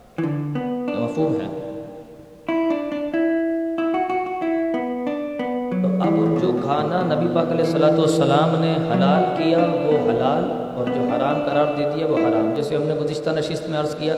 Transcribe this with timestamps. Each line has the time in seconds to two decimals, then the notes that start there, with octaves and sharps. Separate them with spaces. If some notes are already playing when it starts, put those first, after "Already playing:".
0.18 E3
0.23 D3
0.55 B3
0.88 D4
2.49 E4
2.70 D4
2.92 D4
3.14 E4
3.78 E4
3.94 F#4
4.10 F#4
4.26 F#4
4.42 E4
4.74 B3
5.07 D4
5.39 B3
5.71 F#3
6.04 E3
6.26 A2
6.36 B2
6.57 A2
6.79 A2
7.00 B2
7.64 E3
8.94 F#3
9.15 F#4
9.37 E4
9.58 D4
9.91 B3
10.87 B3
11.09 D4
11.30 D4
11.52 D4
12.17 E4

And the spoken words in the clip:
یہ مفہوم ہے۔ تو اب جو کھانا نبی پاک علیہ صلاۃ والسلام نے حلال کیا وہ حلال اور جو حرام قرار دے دیا وہ حرام۔ جیسے ہم نے گزشتہ نشست میں عرض کیا